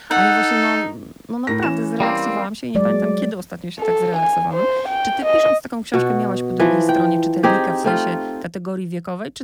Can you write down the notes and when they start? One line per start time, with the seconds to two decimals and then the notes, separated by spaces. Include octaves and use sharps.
0.11 D#4 A4 F#5
1.47 A2 A#4 A#6
1.63 E3 C#4 E7
2.00 G3 A#3 C4
2.75 F#3 G#3 D5
3.80 A4
4.17 G#5
4.53 C5
4.89 G5
5.25 D#5
5.94 B2 F#4
6.60 E3 F3
6.89 G5
7.43 C4 D#4 G4 G#4
7.84 A3 C4 F4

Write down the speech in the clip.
A ja właśnie, no, no naprawdę zrelaksowałam się i nie pamiętam, kiedy ostatnio się tak zrelaksowałam. Czy ty pisząc taką książkę miałaś po drugiej stronie czytelnika w sensie kategorii wiekowej, czy